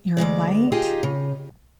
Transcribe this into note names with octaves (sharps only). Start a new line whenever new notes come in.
D2 B2 G#3 D5
D#4 F4 G4 G#4 D#5
C#3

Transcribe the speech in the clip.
your light.